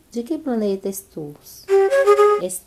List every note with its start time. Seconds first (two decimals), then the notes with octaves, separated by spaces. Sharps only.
1.69 G4
1.90 C#5
2.06 G#4
2.17 G#4